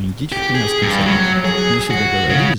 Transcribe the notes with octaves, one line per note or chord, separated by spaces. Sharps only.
G4
G#4
G2
F#3
G#4
F#4
C#3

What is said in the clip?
не идите в пионерском садике. Но если договорились,